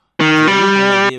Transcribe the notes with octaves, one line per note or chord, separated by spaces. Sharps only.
D#3
G3